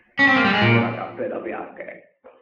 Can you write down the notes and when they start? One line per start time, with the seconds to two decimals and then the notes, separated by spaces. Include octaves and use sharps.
0.19 C#4
0.27 C4
0.36 A#3
0.44 G3
0.53 G#3
0.61 A#2